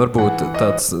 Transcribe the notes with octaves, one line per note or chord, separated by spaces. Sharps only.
E3 F#5
E3
D#5